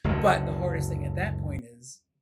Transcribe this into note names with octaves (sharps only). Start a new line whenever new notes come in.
F#1 C#2 F#2 D3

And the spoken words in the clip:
but the hardest thing at that point is